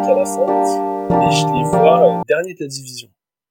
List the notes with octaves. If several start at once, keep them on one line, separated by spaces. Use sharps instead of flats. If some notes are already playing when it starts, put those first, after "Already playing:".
Already playing: G3 A#3 D4 G4
A#3 D4 G4
F3 A#3 D4 G4
D#3
D#3
F3 A#3 D4 G4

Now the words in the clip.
qu'à la fin, mais je les vois euh, dernier de la division.